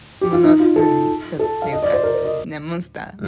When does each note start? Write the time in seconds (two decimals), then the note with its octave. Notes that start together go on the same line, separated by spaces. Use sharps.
0.21 G4
0.33 F4
0.44 D#4
0.60 F4
0.76 A4
1.39 A4
1.62 F5
1.72 D#5
1.83 D5
1.93 C5
2.03 A#4
2.14 C5
2.25 D#5